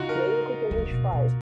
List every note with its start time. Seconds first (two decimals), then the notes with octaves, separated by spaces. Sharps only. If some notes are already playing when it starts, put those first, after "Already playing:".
Already playing: C#3 D#4 F4 F#4
0.09 A#4
0.71 F3
0.78 D#3
0.85 C#3
0.91 B2
1.12 B2